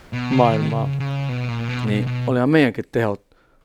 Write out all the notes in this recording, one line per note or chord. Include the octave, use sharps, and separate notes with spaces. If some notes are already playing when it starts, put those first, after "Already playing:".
B2
C#3
D#3
C#3
C#3
B2
A#2
B2
B2
B2